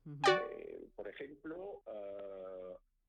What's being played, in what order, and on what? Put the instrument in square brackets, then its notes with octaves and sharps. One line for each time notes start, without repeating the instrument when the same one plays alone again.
[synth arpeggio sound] F#4 D5 G5